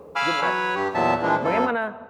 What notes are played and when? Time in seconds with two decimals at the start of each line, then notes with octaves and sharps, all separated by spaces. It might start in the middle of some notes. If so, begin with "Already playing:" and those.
0.16 F5 G#5 B5 D6 E6 F6
0.42 F#3 B4 C#5
0.75 G2 G4
0.94 E2 A#2 F#3 B3 E5 A5
1.22 A#2 E3 F3 G#3 A#3 D4
1.44 F#2 A#3 A4